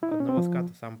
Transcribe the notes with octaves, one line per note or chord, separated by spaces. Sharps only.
E4
D#4
C#4
C4
F3